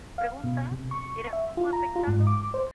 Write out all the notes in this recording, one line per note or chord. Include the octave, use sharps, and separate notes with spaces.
F5
B2
C3
C#6
E5
F4
A#5
F4
G#2
D6
C5